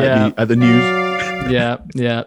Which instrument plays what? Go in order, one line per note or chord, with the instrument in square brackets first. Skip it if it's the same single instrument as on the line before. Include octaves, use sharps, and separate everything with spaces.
[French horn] F#3 [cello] D5 F5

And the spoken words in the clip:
at, the, at the news yeah, yeah.